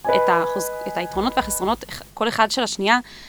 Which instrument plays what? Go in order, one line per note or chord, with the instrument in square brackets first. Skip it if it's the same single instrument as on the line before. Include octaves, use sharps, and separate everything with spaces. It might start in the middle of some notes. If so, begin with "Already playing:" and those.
[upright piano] B4 D#5 G#5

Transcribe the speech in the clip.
את, החוז... את היתרונות והחסרונות, כל אחד של השנייה,